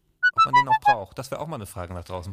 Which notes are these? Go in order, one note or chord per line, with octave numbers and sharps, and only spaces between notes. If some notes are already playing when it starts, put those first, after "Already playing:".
F#6
E6
B5
A5
G#5